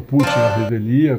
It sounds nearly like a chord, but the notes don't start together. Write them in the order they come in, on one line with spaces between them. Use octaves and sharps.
C4 F3 D4